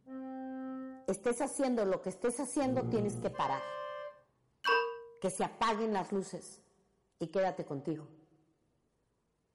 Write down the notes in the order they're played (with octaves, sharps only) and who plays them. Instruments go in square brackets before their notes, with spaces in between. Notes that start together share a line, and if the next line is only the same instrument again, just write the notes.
[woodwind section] C4
[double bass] A#1 B2
[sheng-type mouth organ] C5 D5 C6
[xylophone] A#4 B5 C#6 G6 F#7